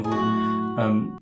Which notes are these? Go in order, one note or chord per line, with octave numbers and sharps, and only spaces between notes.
G#4
A2 F#3 A3 F#4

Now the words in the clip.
genau. gut. Ähm,